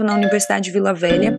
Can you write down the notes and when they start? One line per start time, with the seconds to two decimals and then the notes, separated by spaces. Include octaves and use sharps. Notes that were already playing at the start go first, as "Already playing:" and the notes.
0.11 F5
0.23 D5
1.03 B4
1.10 D3 F#3 B3 D4 C#5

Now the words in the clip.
na Universidade de Vila Velha.